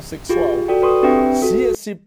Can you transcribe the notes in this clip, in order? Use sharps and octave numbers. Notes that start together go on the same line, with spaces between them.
F4 G4 G#4
F#4 A4 D5 G5
A4 B4 G5 C6 C#6 D#6
C4 D4 G4 B4 E5 G5
F#4 A4